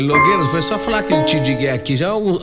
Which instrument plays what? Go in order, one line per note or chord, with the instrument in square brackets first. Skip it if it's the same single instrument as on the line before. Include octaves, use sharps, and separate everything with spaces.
[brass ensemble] C#4 A4 [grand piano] C6 D6 C7
[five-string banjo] D#4